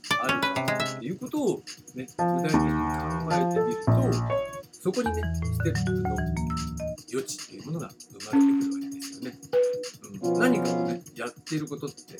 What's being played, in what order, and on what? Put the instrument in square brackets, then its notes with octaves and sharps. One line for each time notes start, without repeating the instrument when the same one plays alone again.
[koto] D5
C#4
B4
C3
G#3
E5
[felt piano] F3
D#2
F3
A4
A#1
C#5
[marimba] E2
E3
A2
D3
F#3
F#4
D2
E3
A#3
E6
D#5
[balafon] C#4
B4
[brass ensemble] B2 F3 B3 C#4 F4